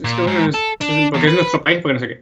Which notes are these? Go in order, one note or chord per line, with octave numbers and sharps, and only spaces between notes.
A#2
G#2
A4
D4
E2
B4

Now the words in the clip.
Es que bueno, es, porque es nuestro país, porque no sé qué.